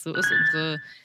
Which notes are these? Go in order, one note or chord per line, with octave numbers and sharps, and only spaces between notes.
F#6
G#6
A6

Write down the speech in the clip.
So ist unsere